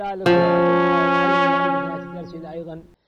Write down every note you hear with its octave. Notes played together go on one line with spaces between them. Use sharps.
F3 C#4